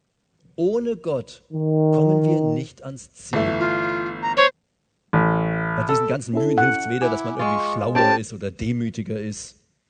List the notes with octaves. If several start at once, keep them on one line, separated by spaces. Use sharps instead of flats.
D#3
G1 E3 A3
F4
A#5
C5 C#5
A1
A4
C#4 E4 A4
F#5
E4 G#5 D6
G#3 F4 C#6
C4 C#4 G4 F5 A5